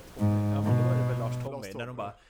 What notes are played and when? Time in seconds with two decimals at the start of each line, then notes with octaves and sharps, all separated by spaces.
0.19 G#2
0.64 B2